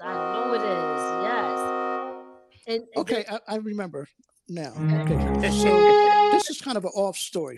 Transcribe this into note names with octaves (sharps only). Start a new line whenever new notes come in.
C4 F#4 A#4 D#5
D#3
C#2
G#4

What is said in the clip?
I know it is. Yes. And, and Okay, I, I remember now. Okay, so this is kind of an off story.